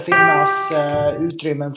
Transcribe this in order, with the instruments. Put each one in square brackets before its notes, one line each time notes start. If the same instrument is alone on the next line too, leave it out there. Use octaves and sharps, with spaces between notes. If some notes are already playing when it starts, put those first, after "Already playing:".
[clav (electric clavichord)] G4